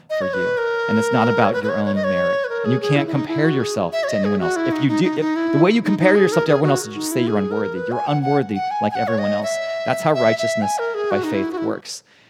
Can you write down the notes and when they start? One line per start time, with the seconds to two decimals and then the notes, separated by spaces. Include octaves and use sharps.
0.10 D#5
0.21 C#5
0.34 B4
0.58 A#4
1.44 C#5
1.53 B4
1.64 B4
1.69 C#5
1.85 C#5
1.95 D#5
2.04 C#5
2.44 B4
2.49 A#4
2.65 G#4
2.81 G#4
2.96 E4
3.07 E4
3.13 D#4
3.28 E4
3.44 F#4
3.60 G#4
3.92 E5
4.04 C#5
4.08 D#5
4.25 G#4
4.40 F#4
4.56 E4
4.72 D#4
4.88 D#4
5.04 D#4
5.20 D#4
5.36 E4
5.84 D#4
5.99 D#4
6.15 G#4
6.32 A#4
6.48 G#4
6.63 F#4
6.95 D#4
7.12 E4
7.28 G#4
7.51 A#4
7.75 B4
7.92 G#5
8.07 F#5
8.23 F#5
8.55 F#5
8.71 G#5
8.91 G#5
8.95 F#5
9.08 C#5
9.19 D#5
9.43 E5
10.14 E5
10.39 E5
10.62 G#5
10.78 A#4
10.94 G#4
11.11 F#4
11.24 D#4
11.34 E4
11.52 F#4
11.58 E4